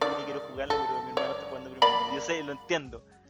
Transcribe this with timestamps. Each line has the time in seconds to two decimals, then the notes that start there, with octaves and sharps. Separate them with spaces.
0.01 D#3 D5
0.70 A4
1.17 C#5 D5
1.82 A#3 D5 B5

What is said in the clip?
Kuni, quiero jugarlo, pero mi hermano está jugando primero. Yo sé, lo entiendo.